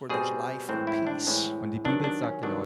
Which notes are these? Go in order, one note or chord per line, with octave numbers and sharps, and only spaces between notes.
B2 G3 C4 G#4
A2 E3 G#3 C4
E4
D4
A2 E3 G#3 C4 C#4
C3 D#3 F#3 B3 D4
D4
C#4
C3 D#3 F#3 B3 D4